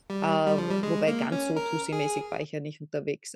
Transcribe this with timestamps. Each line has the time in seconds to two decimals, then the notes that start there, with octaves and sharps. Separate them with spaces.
0.10 G3
0.47 G3
0.58 F3
0.70 G3
0.83 G#3
1.08 A#3
1.32 C#4
1.57 A#4
1.93 G#4